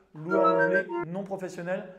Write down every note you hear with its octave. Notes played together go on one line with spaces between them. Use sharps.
E4 A#4 C#5 F6
E6
G6
G6
F4 A#5